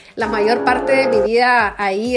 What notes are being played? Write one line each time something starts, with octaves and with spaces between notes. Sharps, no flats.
C#3 D#4
E3 G3 D4
A#2 C#4
F3 A3 D4
C3 C#4
F3 G#3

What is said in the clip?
la mayor parte de mi vida ahí.